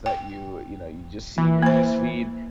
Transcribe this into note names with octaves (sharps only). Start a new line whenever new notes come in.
G5
E3
A#3 C5